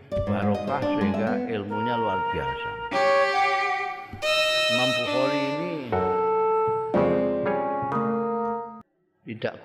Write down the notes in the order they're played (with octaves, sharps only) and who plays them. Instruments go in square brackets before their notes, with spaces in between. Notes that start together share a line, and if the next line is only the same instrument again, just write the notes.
[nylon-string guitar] D5
G#2
G#2
D#5
C5
D4
G#3
E5
B3
[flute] A#4
[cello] G4 [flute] C#5
[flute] F#5
[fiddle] D#5 E6
D4
[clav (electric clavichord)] F#2 F#4 F#5 [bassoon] A4
[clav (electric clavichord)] F2 C#3 [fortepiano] F3 G#3 C4 [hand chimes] D5
[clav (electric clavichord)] G3 G#4 C#5 [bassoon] C#4
[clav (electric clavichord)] C#3 [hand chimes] A3 D#6 [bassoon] A#3